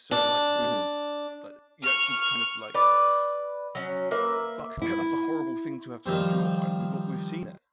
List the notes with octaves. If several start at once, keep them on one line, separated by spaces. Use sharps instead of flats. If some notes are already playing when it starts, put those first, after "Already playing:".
D4
C#6 F6
B4 D5
F#3 C#4
A#3 B4 E5
E4
D#3 F3 G3 C4